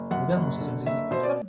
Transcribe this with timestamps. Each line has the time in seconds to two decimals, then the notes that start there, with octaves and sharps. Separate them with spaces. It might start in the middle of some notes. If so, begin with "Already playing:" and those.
Already playing: F#1
0.11 F#2 F#5
0.36 F#1
0.61 D3
0.86 F#1 E5
1.11 B2 C5
1.23 D5